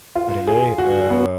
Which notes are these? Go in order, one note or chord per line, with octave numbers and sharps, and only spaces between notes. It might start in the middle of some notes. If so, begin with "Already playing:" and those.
F4
G#4
F#4
B3